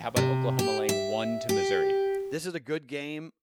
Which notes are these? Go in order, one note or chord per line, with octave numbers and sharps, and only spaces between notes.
C3
G4
E5
G4